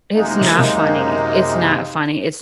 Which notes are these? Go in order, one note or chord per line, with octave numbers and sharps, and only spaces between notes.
F#2 C3 G#3 A#3 D#4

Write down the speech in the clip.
It's not funny. It's not funny. It's